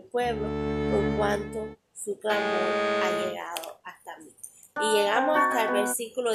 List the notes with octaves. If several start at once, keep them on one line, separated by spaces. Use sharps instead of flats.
D2 A4
A2 G#3
D4
C4
D#4 F#4 A5
D#4 G#5
B3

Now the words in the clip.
pueblo por cuanto su clamor ha llegado hasta mí. Y llegamos hasta el versículo